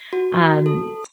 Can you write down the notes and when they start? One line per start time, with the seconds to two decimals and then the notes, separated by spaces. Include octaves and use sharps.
0.13 F#4
0.66 A4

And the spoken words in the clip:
Um,